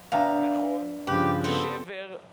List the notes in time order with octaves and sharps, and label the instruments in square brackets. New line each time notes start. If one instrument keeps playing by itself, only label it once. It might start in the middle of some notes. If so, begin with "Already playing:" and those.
[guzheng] B3 D4 [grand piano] E5 G5 A#5 [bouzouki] F5
[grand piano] G2 C#3 F3 [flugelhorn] G4 [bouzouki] B4
[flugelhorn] B3 [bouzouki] C4 A4 C5